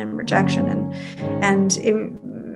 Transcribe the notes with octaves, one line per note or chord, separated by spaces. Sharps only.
G2 D3 F#3 A#3 C#4
G#2 D#3 G#3 C#4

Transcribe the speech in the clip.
and rejection, and and it